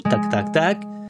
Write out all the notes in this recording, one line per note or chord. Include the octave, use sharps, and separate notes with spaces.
G#3